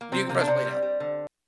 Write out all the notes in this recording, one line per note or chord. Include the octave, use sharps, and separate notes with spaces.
A#3
C3 C4
C3 A#3
D4
C3 C4
G3
G3
D3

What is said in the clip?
you can press play now.